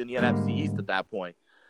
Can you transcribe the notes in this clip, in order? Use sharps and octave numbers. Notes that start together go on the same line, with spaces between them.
G#2 D3 G3 A#3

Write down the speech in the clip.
in the NFC East at that point.